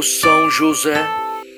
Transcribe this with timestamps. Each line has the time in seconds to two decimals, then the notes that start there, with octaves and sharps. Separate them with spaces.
0.23 D5
0.95 A4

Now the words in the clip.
São José,